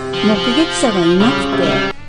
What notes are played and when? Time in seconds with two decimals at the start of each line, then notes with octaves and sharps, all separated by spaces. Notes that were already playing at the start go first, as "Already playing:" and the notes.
Already playing: C3
0.13 F3
0.35 F3
1.20 C#3 G3
1.52 C3
1.63 G3
1.72 C3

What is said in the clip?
目撃者がいなくて、